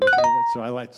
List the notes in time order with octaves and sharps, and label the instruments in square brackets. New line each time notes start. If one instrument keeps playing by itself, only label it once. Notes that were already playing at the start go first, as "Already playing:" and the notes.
[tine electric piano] C5
F#6
F#5
D#5
A#5